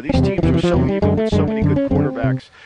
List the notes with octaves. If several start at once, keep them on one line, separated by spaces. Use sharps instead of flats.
C#4
E2 C3 C4
G3
F3
E2 C3 E3
E3
F3
E2 C3 F#3
G3
F#2 D3 G#3
A3
F#2 D3 G#3
A3
F#2 D3
C#4
F#2 D3 C4
C3